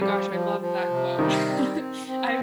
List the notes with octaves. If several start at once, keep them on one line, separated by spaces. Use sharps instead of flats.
F3 G3
F3
F3
C3
D#3 G3
C4
C4
C4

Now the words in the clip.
gosh i love that quote. I've